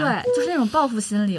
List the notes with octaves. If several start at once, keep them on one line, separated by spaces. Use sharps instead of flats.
B4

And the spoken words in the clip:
对，就是那种报复心理。